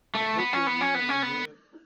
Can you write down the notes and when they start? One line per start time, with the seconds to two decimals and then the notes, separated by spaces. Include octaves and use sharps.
0.15 A3
0.38 B3
0.53 C#4
0.67 B3
0.81 C#4
0.95 B3
1.09 C#4
1.23 B3